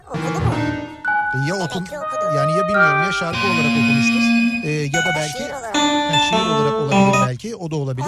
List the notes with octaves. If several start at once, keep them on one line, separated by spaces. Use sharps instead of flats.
D#3 E3
E2 A#2
D4 D#4
G#5 F#6
D#5
G4 F6
A#3 C6 D#7
F#5
D4
A5
A3
G3
D#5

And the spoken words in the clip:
okudu mu? E, Ya okum okudu. yani ya bilmiyorum ya şarkı olarak okumuştur ee, ya da da belki şiir olarak mı? Ha, şiir olarak olabilir belki o da olabilir.